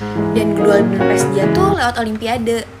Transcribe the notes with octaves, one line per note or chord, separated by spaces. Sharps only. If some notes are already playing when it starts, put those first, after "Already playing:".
Already playing: G#2
E3 G#3
E3
A#3 D#4 G#4
A#2
A#3 C#4 F#4
C#3
E3 G#3